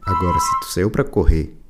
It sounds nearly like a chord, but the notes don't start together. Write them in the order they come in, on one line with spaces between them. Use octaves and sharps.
E6 B5 C6